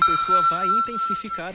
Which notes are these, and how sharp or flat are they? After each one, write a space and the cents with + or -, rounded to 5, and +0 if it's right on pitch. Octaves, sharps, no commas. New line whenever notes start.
E6 +35